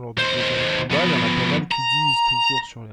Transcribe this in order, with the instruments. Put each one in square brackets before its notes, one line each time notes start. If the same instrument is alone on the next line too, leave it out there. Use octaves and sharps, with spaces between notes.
[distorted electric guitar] D#2 C5
F3 B3
A#5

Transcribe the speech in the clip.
lors du deuxième combat, il y en a pas mal qui disent toujours sur les